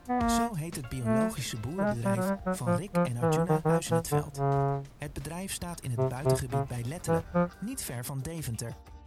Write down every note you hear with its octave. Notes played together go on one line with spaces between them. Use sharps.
B3
A#3
A3
G3
G#3
G3
F#3
G3
F#3
F3
F3
E3
D#3
E3
D#3
D#3
E3
E3
D3
C#3
C3
C3
C#3
E3
F3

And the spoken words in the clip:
Zo heet het biologische boerenbedrijf van Rick en Arjuna Huis in het Veld. Het bedrijf staat in het buitengebied bij Lettelen, niet ver van Deventer.